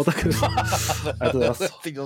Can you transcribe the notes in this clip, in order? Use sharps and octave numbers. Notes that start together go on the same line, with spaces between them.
E2 A2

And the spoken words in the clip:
オタクです。ありがとうございますす